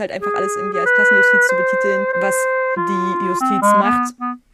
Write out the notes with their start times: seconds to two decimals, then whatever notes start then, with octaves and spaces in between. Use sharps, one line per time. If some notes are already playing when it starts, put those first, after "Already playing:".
0.21 G#4
0.73 G#4
0.85 B4
1.49 C5
2.13 C5
2.77 F4
3.40 C4
3.62 G#3
3.83 B3
4.20 B3